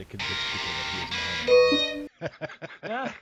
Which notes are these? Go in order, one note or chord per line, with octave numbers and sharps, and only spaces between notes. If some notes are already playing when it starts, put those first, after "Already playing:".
C3 A#4
A#3 B4
B4 D#5 C#6
D4